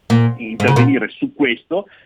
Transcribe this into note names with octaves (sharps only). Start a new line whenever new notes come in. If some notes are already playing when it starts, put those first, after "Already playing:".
A#2
G#2
C#3
A#2